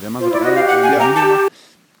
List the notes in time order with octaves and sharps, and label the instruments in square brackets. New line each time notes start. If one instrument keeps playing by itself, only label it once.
[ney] F4 [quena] C5
[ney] E4 [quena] D5
[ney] F#4 [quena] D#5
[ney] G4 [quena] F5
[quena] F#5
G#5
A#5
A5